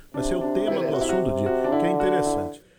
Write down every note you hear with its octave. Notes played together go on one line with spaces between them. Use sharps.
C3 D4
D4
E4
F#4
E4
F#4
F#4
D4
D3 E4
F#4
E4